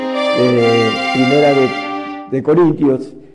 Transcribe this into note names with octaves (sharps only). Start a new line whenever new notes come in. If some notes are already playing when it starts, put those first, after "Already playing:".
Already playing: C4 D#4 G#4
D5
C4 G4 F5
D4 G4